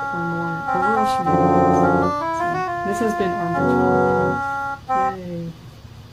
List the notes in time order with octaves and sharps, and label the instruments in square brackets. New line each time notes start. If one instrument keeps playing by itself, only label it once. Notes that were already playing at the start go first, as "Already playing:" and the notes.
Already playing: [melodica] C#4
C4
C#4
C4
[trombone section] F#2 D3 F3 [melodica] C4
[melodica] C#4
D4
E4
F4
F#4
F4
[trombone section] F#2 C#3 F#3 B3 [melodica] C#4
[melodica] C4